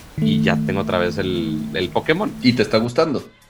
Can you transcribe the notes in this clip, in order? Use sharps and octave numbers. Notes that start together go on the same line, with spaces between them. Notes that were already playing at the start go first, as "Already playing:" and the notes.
D#3 A3